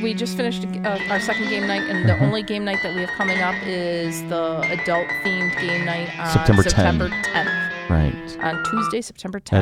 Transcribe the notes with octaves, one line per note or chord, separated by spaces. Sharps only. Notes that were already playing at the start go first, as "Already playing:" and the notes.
Already playing: F#3
F3 A#6
F#3 B6
G3
A#6
A3
A3 B6
C4 B6
D4
A#6
D#4
A6
A#6
B6
B3 B6
B6
A#6
A#6
A#6
C7
G#3 B6
F#3
G3 A#6
F#3
F3
E3
E3
D3 C7
B6
A#6
B6
B6
B6
C3
C#3 A#6
D3 B6
A#6
D#3
E3
F3
F#3 A6
G3
G#3
G#3
G#3
B6
G3 A#6
A6
F#3
F3 G#6
F3
E3
A#6
F6
E6
D6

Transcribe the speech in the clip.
We just finished uh, our second game night, and the Uh-huh. only game night that we have coming up is the adult themed game night on September 10. September 10th. right. On Tuesday, September 10th.